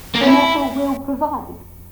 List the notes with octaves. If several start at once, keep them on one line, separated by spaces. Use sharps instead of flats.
A#3
C#4
E4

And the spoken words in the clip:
and therefore will provide.